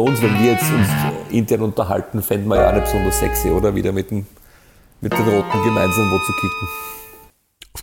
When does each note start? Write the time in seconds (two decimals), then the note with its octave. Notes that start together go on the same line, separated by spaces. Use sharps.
0.07 A#4
0.21 B2
0.35 F#4
0.61 D#3
0.77 G2
0.89 D2
2.55 A#1 F#4 G#4 D5 D#5 F5
5.12 F3 A#5 C#7
5.50 A4 A5 B5 D#6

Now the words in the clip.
uns, wenn wir jetzt uns intern unterhalten, fänden wir ja auch nicht besonders sexy, oder? Wieder mit, dem, mit den Roten gemeinsam wo zu kicken. Auf